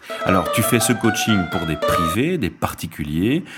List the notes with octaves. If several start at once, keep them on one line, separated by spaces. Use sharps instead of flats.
E5
E5
D#5
D5
E5
G5
F#5
F5
E5
D5
D#5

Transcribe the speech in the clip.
Alors, tu fais ce coaching pour des privés, des particuliers.